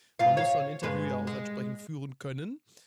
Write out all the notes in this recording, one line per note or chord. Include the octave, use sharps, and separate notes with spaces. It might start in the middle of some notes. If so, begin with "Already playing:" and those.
G#2 F4 F5
C#5 F5
G2 G#3 B4
G#3